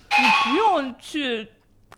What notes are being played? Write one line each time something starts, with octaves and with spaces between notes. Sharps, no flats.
G#5
A5
C#6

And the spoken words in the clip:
你不用去